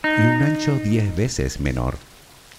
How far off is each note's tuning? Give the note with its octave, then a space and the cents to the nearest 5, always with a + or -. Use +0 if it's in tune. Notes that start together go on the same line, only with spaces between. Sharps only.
D#4 -15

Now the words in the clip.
y un ancho diez veces menor.